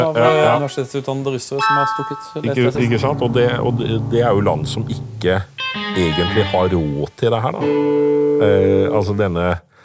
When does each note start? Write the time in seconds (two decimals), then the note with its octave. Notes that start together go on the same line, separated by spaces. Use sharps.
0.24 F#4
1.59 A5 C#6 E6 G6 A6
2.75 A2 C#3
5.60 C5
5.75 G#3
5.94 D#4
6.13 G#4
6.28 G2
6.42 D4
7.61 D3 A4 B4 D5 A5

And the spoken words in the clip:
av Ja, ja, ja. eh, universitetsutdannede russere som har stukket. Ikke, ikke sant? Og, det, og det, er jo land som ikke egentlig har råd til det her, da. Eh, altså denne